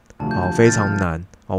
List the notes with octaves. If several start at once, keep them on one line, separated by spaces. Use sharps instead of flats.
D2 C3 F3 A5
G6
G6
G6
D2 C3 F3 F6 A6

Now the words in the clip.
好，非常难哦。